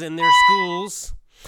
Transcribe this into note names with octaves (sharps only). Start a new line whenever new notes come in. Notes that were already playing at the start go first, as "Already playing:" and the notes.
B5